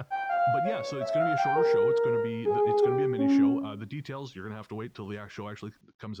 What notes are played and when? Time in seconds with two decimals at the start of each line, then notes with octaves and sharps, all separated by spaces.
0.10 G5
0.29 F5
0.65 C#5
1.01 E5
1.19 F5
1.38 G5
1.56 A#4
2.45 G#4
2.63 G#4
2.82 G4
3.18 C#4